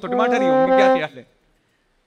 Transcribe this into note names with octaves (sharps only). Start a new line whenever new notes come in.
B3
C4
C4